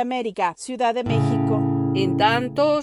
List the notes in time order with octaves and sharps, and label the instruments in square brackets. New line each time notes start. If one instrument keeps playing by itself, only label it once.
[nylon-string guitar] A2 C#3